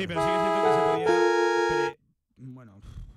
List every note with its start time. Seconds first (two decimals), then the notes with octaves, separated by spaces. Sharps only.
0.16 E4 G#4
0.63 A4 F#5
1.06 F4 A4 A#4 G#5